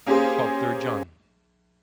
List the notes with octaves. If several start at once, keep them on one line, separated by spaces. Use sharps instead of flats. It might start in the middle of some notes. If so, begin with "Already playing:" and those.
A#3 C#4 G4 G#4 C5